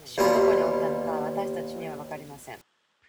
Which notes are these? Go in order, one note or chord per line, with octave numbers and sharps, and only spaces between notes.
D#2 B2 G3 F4 B5